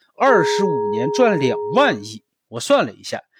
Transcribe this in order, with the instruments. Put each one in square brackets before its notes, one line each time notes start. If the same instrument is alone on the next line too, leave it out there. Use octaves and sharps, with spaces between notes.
[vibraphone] G#4 A#5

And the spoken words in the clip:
二十五年赚两万亿，我算了一下，